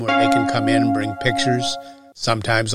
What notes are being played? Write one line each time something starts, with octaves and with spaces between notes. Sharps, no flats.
C#4 F5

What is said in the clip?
where they can come in and bring pictures, sometimes